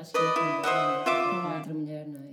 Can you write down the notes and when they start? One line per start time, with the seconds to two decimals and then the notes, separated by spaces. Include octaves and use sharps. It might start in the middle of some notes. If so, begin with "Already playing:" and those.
0.14 B4 D5 D#5
0.36 E4
0.63 C5 D#5 E5 F#5
1.06 F4 E5 D6